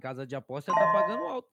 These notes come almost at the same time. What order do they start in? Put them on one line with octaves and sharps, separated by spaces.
C6 A5 E5 D#5